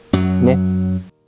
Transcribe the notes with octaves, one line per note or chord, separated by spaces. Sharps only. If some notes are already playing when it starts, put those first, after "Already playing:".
F#2 F#3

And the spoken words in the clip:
う、